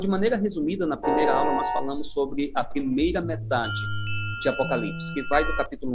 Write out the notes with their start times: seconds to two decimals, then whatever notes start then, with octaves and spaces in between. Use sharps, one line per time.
1.04 C2 F#2 C#3 F#5 A5 A#5
3.00 A#1
3.23 A2
3.64 G#2 F6 F#7
4.07 E7
4.63 E3
5.33 E1 C#6 F6 A#6